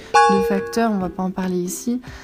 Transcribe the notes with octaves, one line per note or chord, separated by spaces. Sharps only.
A#4 G#5 C#6 F#6 G#6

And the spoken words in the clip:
de facteurs, on ne va pas en parler ici,